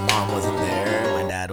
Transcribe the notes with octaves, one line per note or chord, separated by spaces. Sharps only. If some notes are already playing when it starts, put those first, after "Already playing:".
Already playing: G3
G2
G2 F4 G#4
D#4 G4
G2
D#4 G4
G2 F4
G3 F4
G2 A#4 C#5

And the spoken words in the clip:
mom wasn't there, my dad